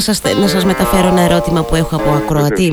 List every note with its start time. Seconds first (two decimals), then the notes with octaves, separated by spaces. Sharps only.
0.24 C4
0.44 D3
0.63 C3
0.82 A#2
1.99 G#2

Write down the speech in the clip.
σας, να σας μεταφέρω ένα ερώτημα που έχω από ακροατή